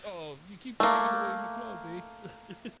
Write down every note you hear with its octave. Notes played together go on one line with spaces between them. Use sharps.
A3 A#3